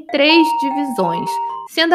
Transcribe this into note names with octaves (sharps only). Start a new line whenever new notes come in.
F5
C5 A#5
A#5
D#4 G5
A#5
G4 A#4
A#5
C6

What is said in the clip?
três divisões, sendo